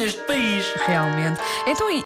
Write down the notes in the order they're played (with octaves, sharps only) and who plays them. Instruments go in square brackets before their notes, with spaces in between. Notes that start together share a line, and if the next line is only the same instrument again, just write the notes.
[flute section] D#4 D5 G#6 [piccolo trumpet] A#4
[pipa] D4 A4 G#5 [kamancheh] F#4
[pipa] G3 A3 [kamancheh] A4 C6